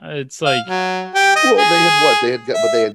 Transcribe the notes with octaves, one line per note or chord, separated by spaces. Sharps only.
F5
F#3
G4
D#5
G#4
E5